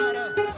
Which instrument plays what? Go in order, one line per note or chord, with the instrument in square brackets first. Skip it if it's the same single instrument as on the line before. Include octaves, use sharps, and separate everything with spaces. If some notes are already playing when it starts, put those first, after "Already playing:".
Already playing: [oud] G#4 [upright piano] F#6
[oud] G#4